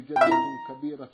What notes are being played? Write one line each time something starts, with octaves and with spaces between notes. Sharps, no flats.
G5
E5
E4
A#5